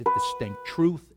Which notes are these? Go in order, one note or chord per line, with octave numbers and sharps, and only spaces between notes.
B4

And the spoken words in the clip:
it distinct. Truth